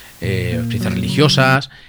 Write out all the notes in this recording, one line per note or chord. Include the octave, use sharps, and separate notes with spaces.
A#2
A#3
F#3
C#3
B3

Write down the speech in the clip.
Eh, experiencias religiosas